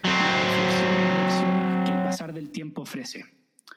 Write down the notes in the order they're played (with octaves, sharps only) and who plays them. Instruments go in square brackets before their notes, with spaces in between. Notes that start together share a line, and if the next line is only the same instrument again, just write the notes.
[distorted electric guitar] F#3 C4